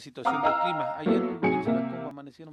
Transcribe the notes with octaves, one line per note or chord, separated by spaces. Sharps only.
F5 F#5 A#5 D6 D#6 F6
D#5 F5 G5 A#5 E6 F6
F#3 A#3 B3 E4 A4
G#2 C3 F#3 G#4 G#5 C#7
C3 A#3 E5